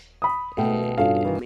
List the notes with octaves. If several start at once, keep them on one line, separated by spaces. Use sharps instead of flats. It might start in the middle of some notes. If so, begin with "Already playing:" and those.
B5 D#6
B2 A3 F#4 G5
G2 B2 C#4 F4 A4 F5
D#3 E3